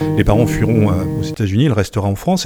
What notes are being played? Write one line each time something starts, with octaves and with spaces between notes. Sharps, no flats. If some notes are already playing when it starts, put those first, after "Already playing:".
G1 D#3
G2 D3
D#3
G1
G2 D3
C2 D#3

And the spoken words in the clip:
Les parents fuiront euh, aux États-Unis, elle restera en France.